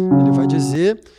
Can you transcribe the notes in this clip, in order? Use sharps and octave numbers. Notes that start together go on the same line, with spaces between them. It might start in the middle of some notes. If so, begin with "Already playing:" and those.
Already playing: F#3
C#3